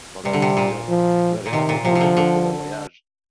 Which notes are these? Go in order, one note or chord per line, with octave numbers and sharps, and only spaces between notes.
C3 G3
D3
C3
A#2
F3
A#2
C3 D#3
A#2
C3 F3
C3
D3
D3